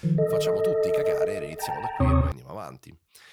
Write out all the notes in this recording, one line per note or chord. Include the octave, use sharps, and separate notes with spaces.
D#3 F3
A4 D#5
G5 A5 A#5
D#2 C3 C4 C#5 C#6 D#6